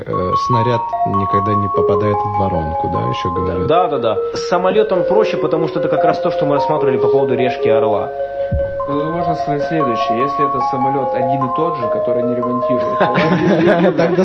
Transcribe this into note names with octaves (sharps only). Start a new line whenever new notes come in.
C#6
C#6
A#5
A#5
F5
C#6
C#6
C#6
G#4
C6
G#5
G#5
C#5
G#5
C6
C6
A#4
A#4
A#4
A#4
A#4
A#4
A#4
C#5
C5
F#4
F#4
F#4
C5
F5
C5
C5
A#5
G#4
G#4
C#5
F5
G#4
F5
C#5
C#5
C#5
C#5
C6
C#5
F5
F5
C#5
C#6
F5
C#6
C#6
G#5
G#5
C5
F5
C6
A#4
D#5
D#5
A#4
C6
D#5
C6
G#5
D#4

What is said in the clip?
э, снаряд никогда не попадает в воронку, да, еще говорят? Да, да, да. С самолетом проще, потому что это как раз то, что мы рассматривали по поводу решки орла. Ну, можно сказать следующее. Если это самолет один и тот же, который не ремонтируют, тогда